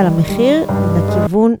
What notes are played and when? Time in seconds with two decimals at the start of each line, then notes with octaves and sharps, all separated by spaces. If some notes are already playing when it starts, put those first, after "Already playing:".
Already playing: D#3 G3
0.29 G3
0.69 G2
1.08 G#3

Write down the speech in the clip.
על המחיר לכיוון